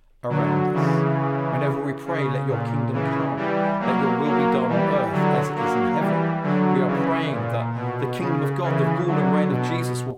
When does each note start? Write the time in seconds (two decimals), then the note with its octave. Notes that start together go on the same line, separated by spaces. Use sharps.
0.29 D3 F#3
0.73 C#3 E3
2.06 C#3
2.48 A#2
2.93 C#3 E3
3.37 E3 G3
3.80 F#3 A#3
4.24 F#3 A#3
4.68 E3 G3
5.12 D3 F#3
5.56 F#3 A#3
5.99 E3 G3
6.43 D3 F#3
6.87 C#3 E3
7.31 A#2
7.75 B2
8.19 C#3
8.63 C#3 E3
9.07 D3 F#3
9.51 B2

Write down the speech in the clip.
around us. Whenever we pray, let your kingdom come, let your will be done on earth as it is in heaven. We are praying that the kingdom of God, the rule and reign of Jesus, will